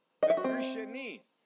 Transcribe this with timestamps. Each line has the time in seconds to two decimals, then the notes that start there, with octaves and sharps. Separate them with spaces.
0.23 D#5
0.30 E5
0.37 F#4
0.44 C4